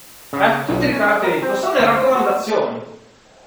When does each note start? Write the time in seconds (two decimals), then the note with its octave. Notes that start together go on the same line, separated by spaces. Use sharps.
0.33 C#3
0.68 B1
0.93 C#4
1.24 A#4
1.42 C4
1.63 E5
1.79 D2
1.97 C5
2.15 F#4